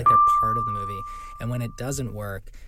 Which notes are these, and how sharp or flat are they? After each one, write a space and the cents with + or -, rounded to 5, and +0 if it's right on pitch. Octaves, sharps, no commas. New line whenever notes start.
D6 +10